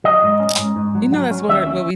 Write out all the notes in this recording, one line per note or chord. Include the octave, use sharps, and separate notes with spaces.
F#3 D#5
G#2
C#4
G#2
G#2
F#3
F#3
C#4
D#2 E5
C#4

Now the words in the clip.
You know that's what I, what we